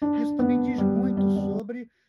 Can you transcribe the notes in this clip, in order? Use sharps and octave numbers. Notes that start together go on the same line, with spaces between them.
D4
B3
G3
G3
G3